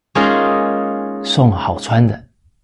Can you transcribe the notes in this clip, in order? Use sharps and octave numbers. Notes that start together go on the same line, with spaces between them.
G#3 A#3 C#4 D#4 F4 G#4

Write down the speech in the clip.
送好穿的，